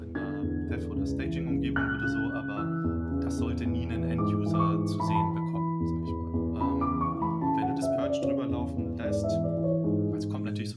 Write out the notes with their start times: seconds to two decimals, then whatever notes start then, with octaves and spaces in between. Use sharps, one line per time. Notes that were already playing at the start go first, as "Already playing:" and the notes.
Already playing: E2
0.15 D3 G#6
0.42 E2
0.69 E2
0.96 C#2
1.23 E3
1.49 C#2
1.76 C#2 F#6
2.03 C#3
2.30 C#3
2.57 E3 E6
2.84 E2
3.11 C#3
3.38 E2
3.65 E2
3.92 E3
4.18 G#2 D6
4.46 E3
4.54 D6
4.59 C#6
4.72 G#2
4.99 E3 B5
5.08 A5
5.15 B5
5.27 E3
5.53 E3
5.80 E2
6.07 E2
6.33 E2
6.61 C#3 B5
6.81 D6
6.87 E3
7.01 C#6
7.14 E3
7.22 B5
7.41 C#3 A5
7.62 F#5
7.68 C#3
7.82 E5
7.95 C#3
8.02 D5
8.22 C#3 C#5
8.49 E2
8.77 E2
9.03 G#2 D5
9.23 E5
9.30 E3
9.43 D5
9.57 E3
9.63 C#5
9.84 G#2
10.11 G#2
10.38 G#2